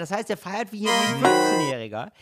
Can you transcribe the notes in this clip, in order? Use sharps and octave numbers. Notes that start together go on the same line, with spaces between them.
A#3 D#5 B5 C6
D#3 F#3 C5 B5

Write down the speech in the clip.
Das heißt, der feiert wie, wie ein Nee. 15-Jähriger.